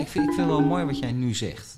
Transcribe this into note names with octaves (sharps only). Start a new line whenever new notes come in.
D4
F4
C#4
G#4
C#4